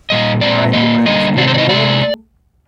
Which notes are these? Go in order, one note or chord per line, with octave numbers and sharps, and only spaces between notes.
A#2 G3 D#5
A#2 G#3 C4 D5
A#2 F3 A#3 D#5
D3 G3 A#3 D#5
C3 D#3 G#3 C4 D5
C5
D5
D#5
C3 F3 G#3 D5